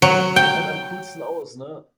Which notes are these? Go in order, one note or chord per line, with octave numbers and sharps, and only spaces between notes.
F#3
G5